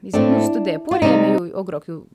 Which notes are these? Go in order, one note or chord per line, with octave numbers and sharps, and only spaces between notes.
A2 A3 C4 D4
F4
C3 G3 C4 D#4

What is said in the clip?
Iz, nu, studēja porījām, jo ogrok jau